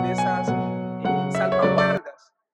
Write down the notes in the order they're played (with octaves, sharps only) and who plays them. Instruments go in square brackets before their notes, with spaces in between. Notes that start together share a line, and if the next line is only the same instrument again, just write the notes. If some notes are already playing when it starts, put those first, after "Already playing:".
Already playing: [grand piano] B2 F#3 F#5
G#5
B2 F#3 F#5
C#3 F#3 F#5
E5
C#5
C#3 F#3 D5
D5